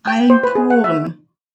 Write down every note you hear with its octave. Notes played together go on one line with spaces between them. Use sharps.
G5
C5
B4
G#4
F#5
E5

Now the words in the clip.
allen Poren